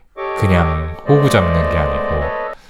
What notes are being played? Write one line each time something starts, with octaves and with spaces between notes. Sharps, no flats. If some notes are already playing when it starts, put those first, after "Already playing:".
G4 A4 C#5 D#5 C#6 D6
G#3 A3 B3 C5 D5 D#5
A4 B4 C#5 D#5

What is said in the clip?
그냥 호구 잡는 게 아니고